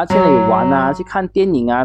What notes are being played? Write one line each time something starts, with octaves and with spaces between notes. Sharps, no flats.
F#3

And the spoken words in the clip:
要去哪里玩啊？去看电影啊？